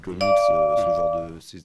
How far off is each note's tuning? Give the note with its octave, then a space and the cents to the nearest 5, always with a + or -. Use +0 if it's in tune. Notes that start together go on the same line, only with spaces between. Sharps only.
D5 -5 F5 -20 D6 -25